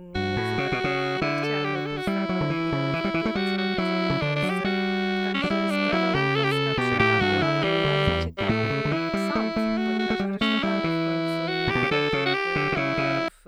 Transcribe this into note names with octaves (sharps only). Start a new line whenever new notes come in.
G2 F#4
A2
C#3
B2
C#3
D3 E4
A4
G4
F#4
A4
F#4
G3 E4
F#3
D3
E3
C#3
E3
G3
E3
A3
G3 F#4
F#4
F#3 E4
C#3
D3 D4
D4
F#3
G4
G3 F#4
C#4
F#3 D4
G3 E4
D4
F#3 E4
C#3 G4
A4
G4
A4
B2 G4
G2
A2 G4
G2 F#4
E3
D3 E4
E3 G3
D3
E2
G2 G3
A2 A3
B2
C#3
D3
E3 E4
G3
A3
A3
F#4
F#4
A3
G3
A3 C#4
G3 E4
E3
F#4
A2
B2 G4
C#3
D3 A4
C#3
F#4
G4
D3
D3
C#3 E4
C#3